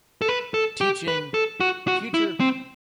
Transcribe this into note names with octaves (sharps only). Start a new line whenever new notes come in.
A4
B4
A4
G4
B4
A4
F#4
F#4
E4
C4